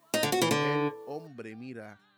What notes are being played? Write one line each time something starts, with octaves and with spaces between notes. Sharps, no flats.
D#4
D3
F#4
E3
D3